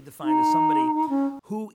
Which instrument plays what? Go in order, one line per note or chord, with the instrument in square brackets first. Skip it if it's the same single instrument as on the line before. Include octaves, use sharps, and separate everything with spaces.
[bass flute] D#4
C#4